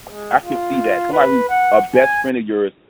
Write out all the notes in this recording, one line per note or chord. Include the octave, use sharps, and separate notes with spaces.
G#3
F4
B4
F#5
G#5